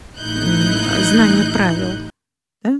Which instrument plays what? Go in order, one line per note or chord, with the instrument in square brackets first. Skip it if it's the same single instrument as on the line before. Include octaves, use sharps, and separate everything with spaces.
[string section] A1 A2 D#4 E4 F#6 G6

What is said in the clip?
знание правил, э,